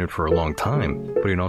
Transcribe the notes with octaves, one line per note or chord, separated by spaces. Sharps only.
A4
C#3 F#3 A3 G#4
G#4
A4